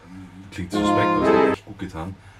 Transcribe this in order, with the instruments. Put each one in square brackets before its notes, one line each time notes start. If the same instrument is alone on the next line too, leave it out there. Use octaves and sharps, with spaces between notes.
[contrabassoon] G#2 [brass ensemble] F3 D#4 F4
[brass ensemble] G2 E4 [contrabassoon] C3 [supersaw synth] D#4 G#4 A4